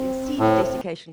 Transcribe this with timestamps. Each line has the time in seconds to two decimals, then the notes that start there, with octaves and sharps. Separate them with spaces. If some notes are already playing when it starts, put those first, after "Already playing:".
Already playing: C4
0.38 A2 C4